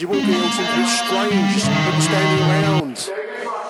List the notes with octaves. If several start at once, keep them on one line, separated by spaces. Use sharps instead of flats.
C#4
G#3
A#3
G3
C#3
D#3
D#3
E3
D#3
D#3
D#3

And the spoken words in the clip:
You walk in, it all seems a bit strange. Just people standing around.